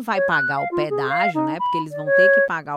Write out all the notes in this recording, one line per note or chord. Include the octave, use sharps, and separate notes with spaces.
C#5
F#6
F5
F4
G#4
F5
D#4
B5
D5
C#5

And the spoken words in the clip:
vai pagar o pedágio, né? Porque eles vão ter que pagar